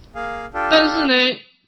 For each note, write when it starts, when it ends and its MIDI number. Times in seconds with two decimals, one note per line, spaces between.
0.15 0.46 58
0.15 0.46 68
0.15 0.46 77
0.54 1.05 62
0.54 1.05 65
0.54 1.05 67
0.54 1.05 69